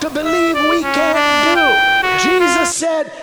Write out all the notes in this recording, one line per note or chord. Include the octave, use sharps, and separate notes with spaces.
E5
D5
C#4
D4
G5
F#4
F4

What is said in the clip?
to believe we can't do. Jesus said,